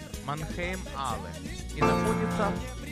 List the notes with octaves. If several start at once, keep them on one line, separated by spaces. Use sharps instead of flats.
F1 A#2 F3 A4 D6 E7